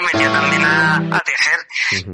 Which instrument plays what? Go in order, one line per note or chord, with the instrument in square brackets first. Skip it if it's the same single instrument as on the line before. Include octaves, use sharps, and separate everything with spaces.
[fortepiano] A2 [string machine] E3 G3 [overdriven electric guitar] F4 C#5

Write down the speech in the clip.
metía también a, tejer.